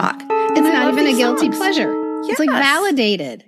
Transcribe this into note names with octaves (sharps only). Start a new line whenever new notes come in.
C#4
G#4 A4 A5
C#4
C#4
G#4
D#4
D#4
A4
D#4
A4
D#4